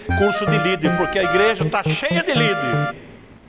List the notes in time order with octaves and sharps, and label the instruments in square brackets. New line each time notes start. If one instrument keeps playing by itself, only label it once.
[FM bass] F2 [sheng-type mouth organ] G5
[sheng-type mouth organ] F5
D#5
[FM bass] D#3 [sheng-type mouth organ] D5 F5
[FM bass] F3 [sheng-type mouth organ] D#5 G5
[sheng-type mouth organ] D5 F5
[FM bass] D#3
D#3
F3
[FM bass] D#3 [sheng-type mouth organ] D5 F5
[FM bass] D3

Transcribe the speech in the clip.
curso de líder, porque a igreja está cheia de líderes,